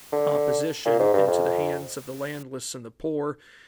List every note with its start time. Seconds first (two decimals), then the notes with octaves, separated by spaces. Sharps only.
0.12 D3
0.85 A#2
1.00 G#2
1.13 G2
1.27 F2